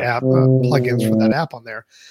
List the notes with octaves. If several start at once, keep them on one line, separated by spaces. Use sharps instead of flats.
C3
B2
A2